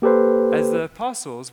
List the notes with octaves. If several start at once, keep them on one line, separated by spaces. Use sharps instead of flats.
A#3 G4 A4 B4 C5